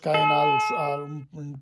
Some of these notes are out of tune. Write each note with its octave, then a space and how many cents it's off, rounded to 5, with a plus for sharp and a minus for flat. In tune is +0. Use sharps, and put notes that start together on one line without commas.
A4 -45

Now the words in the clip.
caen al, a un